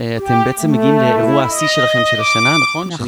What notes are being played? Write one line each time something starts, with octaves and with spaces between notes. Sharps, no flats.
G4
A3
E4
D#5
D6